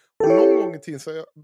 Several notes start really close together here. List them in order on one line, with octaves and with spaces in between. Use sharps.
A4 G4 E4 C#5